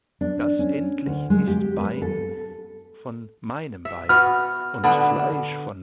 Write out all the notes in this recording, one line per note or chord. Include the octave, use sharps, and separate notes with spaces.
D4
C#4
D2
G#3
G4
B4
A4
E5
B3 F#4 F6
D3 B3 D4